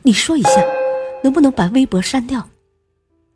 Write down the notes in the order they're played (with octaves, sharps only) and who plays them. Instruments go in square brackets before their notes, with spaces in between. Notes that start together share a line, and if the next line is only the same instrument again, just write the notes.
[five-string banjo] C5 G#5